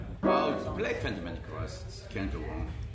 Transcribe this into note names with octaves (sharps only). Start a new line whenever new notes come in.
G3 B3 D#4 E4 F#4 C#5